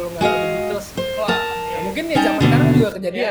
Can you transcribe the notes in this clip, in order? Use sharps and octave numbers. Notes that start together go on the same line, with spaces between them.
G#3 F#4 D#5 F5
C5
A#4 A5
C#4 D#4 G5 A5
D#2 B2 D3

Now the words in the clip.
lu nggak tahu The Beatles gitu. wah Nah, mungkin ya zaman sekarang juga kejadian